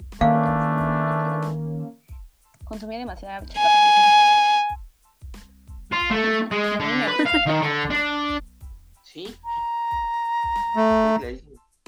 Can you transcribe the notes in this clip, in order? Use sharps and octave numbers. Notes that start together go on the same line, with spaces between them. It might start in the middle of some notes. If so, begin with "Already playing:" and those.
D#3 E3 A3 A#3 C#4 D4 F5
G#5
F4
A3
G#3
D3
B4
F5
D#3
D3
D4
A#5
A3